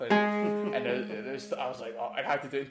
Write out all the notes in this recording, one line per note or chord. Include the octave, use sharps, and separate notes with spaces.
G#3 G#4